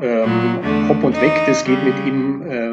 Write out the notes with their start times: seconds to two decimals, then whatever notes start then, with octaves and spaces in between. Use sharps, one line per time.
0.22 A#2 F#3
0.61 E2 D3 A3
1.12 E3 D#4
1.63 C#3 G3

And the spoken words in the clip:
ähm, hopp und weg, das geht mit ihm äh,